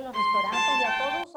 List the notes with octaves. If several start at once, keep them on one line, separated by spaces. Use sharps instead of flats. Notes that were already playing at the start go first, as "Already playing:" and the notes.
C6
A5
G5